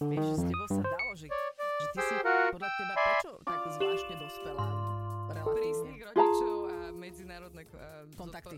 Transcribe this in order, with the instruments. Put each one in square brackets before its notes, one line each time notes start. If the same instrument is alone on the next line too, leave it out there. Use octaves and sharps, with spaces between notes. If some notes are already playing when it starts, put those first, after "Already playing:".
[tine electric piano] D3
D#3
F2
D#6
G2
C5
C#7
[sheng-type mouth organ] C#5 D5
D5
G4 G#4 C5 G5 C6 E6
F4 F#4 A#4 F#5
G5 E6
D5 E5 G#5 B5 C6
[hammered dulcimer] F4 D5 D6
[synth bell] G4 E7 F#7
[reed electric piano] G#2 [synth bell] C6
[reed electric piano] A4
[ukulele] F4 G#4 A5 A#5